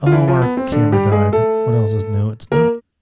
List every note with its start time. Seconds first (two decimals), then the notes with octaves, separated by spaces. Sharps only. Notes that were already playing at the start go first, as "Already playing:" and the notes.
0.06 F4
0.12 E3 E4
0.28 F3 F4
0.42 B3
0.57 C4
0.72 D3 D4
0.92 G3 G4
1.12 G#3 G#4
1.32 A3 A4
2.52 A#3 A#4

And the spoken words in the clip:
Oh, our camera died. What else is new? It's not